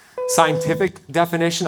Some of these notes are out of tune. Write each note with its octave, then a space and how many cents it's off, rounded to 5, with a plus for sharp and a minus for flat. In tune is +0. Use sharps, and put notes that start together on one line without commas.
B4 +25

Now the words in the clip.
scientific definition.